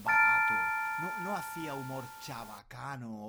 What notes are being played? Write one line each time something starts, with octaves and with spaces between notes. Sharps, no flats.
A5 A#5 F6 A6 D7